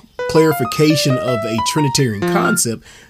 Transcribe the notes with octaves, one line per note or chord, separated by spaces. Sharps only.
B4
B5
F5
D#6
D5
D#5
E5
B5
A#5
A6
F3
F6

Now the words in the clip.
clarification of a Trinitarian concept,